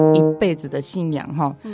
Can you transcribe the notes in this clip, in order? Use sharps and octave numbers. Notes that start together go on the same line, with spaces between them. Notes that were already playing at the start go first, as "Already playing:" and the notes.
Already playing: D#3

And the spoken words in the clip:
一辈子的信仰哈，